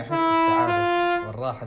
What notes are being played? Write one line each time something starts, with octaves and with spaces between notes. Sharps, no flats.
E4
F4